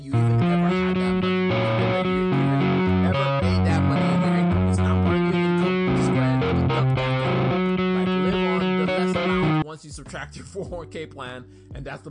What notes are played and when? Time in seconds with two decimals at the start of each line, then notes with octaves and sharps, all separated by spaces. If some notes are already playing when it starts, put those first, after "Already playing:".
0.13 A#2
0.42 F3
0.69 F#3
0.96 F#3
1.23 F#3
1.50 A#2 C#5
1.78 F#3
2.05 F#3
2.32 C#3
2.60 F#3
2.87 F#2
3.14 C#3 C#5
3.42 F#2
3.69 C#3
3.96 F3 C#5
4.24 F3
4.51 F#2
4.78 F#2
5.05 F3
5.33 F3
5.61 F#3
5.87 C3
6.15 C3
6.42 F2 A#4
6.69 C3 A#4
6.97 C3 C5
7.25 F#3
7.51 F#3
7.78 F#3
8.07 F#3
8.33 F#3
8.61 F#3
8.88 F#3 C#5
9.15 F#3 C5
9.43 D#3